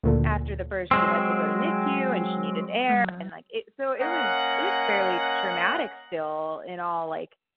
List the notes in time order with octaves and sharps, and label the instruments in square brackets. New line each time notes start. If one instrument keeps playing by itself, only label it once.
[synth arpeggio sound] D2 A#2 D3
[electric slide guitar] F#3 G#3 C4
[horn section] A#3 C#4 D#5 F#5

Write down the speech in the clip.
after the birth she had to go to NICU and she needed air mm-hmm. and like it so it was it was fairly traumatic still in all like